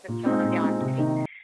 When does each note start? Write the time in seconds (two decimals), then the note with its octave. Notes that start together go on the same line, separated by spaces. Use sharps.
0.08 A#2
0.26 G#3 C4 D#4
0.44 A#2
0.62 G#3 C4 D#4
0.81 C3
0.98 D#3 A#3 D#4